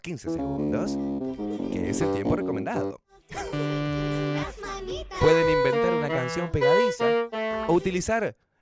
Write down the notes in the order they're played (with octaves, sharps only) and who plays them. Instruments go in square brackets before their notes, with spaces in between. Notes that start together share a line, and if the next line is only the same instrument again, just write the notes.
[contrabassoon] E3
C#3
D2
C#2
C3
G#2
F#1
F#1
G2
A#1
F#2
G2
[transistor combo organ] D3
[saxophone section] B4
A#3
E3
B4
A#3
A3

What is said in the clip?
15 segundos, que es el tiempo recomendado. Pueden inventar una canción pegadiza o utilizar